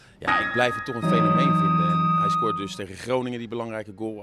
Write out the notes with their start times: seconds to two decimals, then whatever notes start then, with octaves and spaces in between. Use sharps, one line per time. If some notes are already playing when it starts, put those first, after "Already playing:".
0.28 D#6 G#6 A#6
1.03 E3 F#3 D#4 C#5 D#6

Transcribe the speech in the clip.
Ja, ik blijf het toch een fenomeen vinden. En hij scoorde dus tegen Groningen die belangrijke goal.